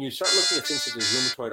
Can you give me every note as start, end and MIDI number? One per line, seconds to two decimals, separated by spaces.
0.25 0.57 58
0.25 0.57 68
0.25 0.57 71
0.25 0.57 77
0.64 0.90 62
0.99 1.29 65
0.99 1.29 68
0.99 1.29 71
0.99 1.29 74
0.99 1.29 77